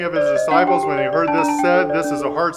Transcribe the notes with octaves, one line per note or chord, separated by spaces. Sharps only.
C5
D5
C5
D5
C5 D#5
D4 F#5
G4 G5
G4
D5
D5
D4 A5
A#5
D4
A5
D4 G5
A4
D5
D4
A4